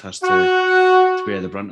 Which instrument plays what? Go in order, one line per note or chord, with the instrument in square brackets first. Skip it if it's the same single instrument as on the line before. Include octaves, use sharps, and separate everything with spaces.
[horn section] F#4